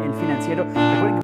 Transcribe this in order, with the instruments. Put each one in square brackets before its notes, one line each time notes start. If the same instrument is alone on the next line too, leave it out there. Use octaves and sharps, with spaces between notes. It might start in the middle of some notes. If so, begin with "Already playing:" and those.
Already playing: [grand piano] A2
[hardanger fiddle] D4
[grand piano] A#2 [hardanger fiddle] D4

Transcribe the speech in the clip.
El Financiero. Recuerden que